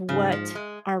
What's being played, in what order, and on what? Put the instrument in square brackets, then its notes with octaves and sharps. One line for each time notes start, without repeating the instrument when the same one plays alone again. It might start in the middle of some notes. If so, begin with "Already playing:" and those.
[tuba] G#2 [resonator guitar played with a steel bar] C#3
[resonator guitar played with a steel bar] F3
G#3